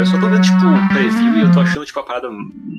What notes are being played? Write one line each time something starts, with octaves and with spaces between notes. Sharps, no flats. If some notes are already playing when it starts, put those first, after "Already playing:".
Already playing: F#3
G3
G3
A3
A#3
A3
F3